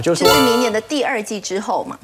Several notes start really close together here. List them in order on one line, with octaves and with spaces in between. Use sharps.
A4 F5 B5 D5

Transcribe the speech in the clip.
就是说，是明年的第二季之后嘛？